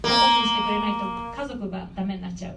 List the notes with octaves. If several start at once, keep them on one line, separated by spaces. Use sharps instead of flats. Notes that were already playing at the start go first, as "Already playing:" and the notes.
A#3